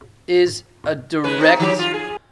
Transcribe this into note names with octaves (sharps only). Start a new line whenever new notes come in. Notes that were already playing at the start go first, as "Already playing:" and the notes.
D#2 G#3 B4
C4 D#4
D#3 F#3 G4
F4
G#4